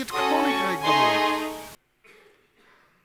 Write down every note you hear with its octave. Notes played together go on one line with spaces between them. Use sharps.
C#4 F#4 A4 C6 D#6
A5 C#6
A3 D#4 G#4 G#5 C6